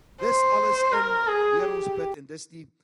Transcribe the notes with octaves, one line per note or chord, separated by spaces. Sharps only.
C5
A#4
G#4
G4